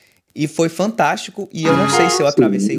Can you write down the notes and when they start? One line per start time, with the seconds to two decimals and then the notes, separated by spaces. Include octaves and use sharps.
1.65 G2 C#3 C#4 G#4
1.93 F4 A#4 F#5
2.11 F#4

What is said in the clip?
E foi fantástico. E eu não sei se eu atravessei Sim.